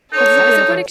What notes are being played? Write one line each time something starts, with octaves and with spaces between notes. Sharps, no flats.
D#4 A4 C#5